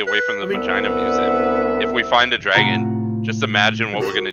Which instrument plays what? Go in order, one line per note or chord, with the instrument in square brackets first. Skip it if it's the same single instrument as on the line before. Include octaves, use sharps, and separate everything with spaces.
[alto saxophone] B4
[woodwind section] C2 D3 E5 [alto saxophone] B3
[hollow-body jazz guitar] A2 C3 F4 F#5 A#5
F#4 G4 A#4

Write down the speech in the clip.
away from the I mean- vagina museum. If we find a dragon, just imagine what we're gonna